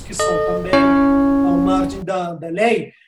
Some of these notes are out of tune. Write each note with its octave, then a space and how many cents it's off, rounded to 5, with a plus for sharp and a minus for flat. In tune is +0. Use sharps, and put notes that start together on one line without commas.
A4 +0 D#5 -25
C#4 +0 E4 +0 C#5 +0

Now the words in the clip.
que são também à margem da, da lei.